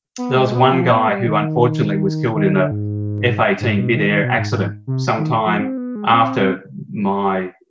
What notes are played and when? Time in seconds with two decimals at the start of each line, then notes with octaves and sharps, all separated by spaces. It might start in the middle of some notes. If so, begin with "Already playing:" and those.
0.18 B3
0.37 G#3
0.54 B3
0.72 F3
0.91 B3
1.08 G3
1.27 D#3
2.35 D#3
2.53 D3
2.71 G#2
3.60 G#2
3.79 B2
3.97 D#3
4.10 D#3
4.24 B2
4.38 G#2
4.51 G#2
4.87 C3
5.18 D#3
5.46 F3
5.60 C4
5.77 B3
5.96 G#3
6.14 C4
6.40 C4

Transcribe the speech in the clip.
There was one guy who unfortunately was killed in a F 18 mid air accident sometime after my